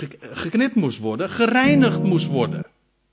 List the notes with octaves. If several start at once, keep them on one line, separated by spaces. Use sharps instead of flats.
D#3 F#3 A#3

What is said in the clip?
geknipt moest worden. Gereinigd moest worden.